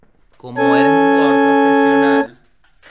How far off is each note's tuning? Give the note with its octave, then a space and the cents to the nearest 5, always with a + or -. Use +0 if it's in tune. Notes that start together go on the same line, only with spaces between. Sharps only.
C#4 +0 A4 +0 G#5 +0